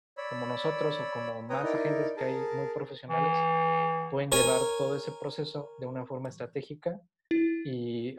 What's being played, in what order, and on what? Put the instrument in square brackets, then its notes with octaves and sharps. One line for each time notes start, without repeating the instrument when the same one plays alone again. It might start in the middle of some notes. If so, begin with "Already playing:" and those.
[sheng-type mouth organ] C#5 D5 B5 E6
B4 C#5 G5 A#5 D#6
D#4 E4 A#4 D5
G#4 A#4 A5
[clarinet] E3
[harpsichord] A#4 C#5 G#5
[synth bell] E4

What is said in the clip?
como nosotros o como más agencias que hay muy profesionales, pueden llevar todo ese proceso de una forma estratégica y